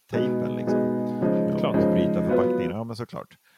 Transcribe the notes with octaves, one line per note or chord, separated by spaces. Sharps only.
B2 G#3 B3 D#4 G#4
B2 G#3 B3 D#4 G#4
C#3 F3 G#3 D#4
C#3 F3 G#3 D#4
F#3 B3 F4 B4